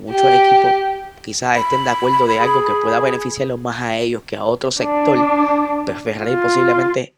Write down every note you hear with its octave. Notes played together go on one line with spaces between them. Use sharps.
G4
B5
G#4
D4
F4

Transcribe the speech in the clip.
muchos equipos quizás estén de acuerdo de algo que pueda beneficiarlos más a ellos que a otro sector, pues Ferrari posiblemente